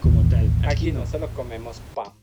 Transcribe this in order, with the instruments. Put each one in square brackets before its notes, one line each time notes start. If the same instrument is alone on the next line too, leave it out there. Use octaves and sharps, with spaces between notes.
[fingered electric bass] A1 D#2